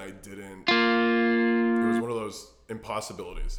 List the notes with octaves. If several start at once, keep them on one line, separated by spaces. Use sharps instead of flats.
A#3 F4